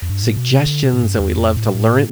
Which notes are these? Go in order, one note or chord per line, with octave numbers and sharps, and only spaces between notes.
F2
G2
A2
B2
C3
D3
B2
A2
G2
E2
F2
A2
A2